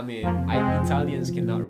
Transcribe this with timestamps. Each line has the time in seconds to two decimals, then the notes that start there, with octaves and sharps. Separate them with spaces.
0.23 F2 F3 A#3
0.38 C3
0.52 C3 G#3 C4
0.68 F2
0.83 F3
0.98 C3
1.13 F3
1.28 F3
1.43 A#2